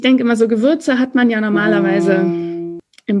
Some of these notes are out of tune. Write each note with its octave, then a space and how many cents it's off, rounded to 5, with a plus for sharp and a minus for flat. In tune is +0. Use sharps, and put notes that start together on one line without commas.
F3 -45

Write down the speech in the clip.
denke immer, so Gewürze hat man ja normalerweise im